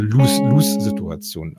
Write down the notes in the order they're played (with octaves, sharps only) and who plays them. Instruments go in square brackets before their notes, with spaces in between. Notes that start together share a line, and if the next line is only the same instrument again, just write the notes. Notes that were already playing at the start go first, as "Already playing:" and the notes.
[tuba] G#3 [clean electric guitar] C#4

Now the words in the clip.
Lose-Lose-Situation